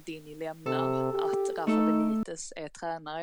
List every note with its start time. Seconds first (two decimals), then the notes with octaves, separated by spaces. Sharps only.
0.66 C3 A4
1.14 G4
1.67 A3 D#4 A4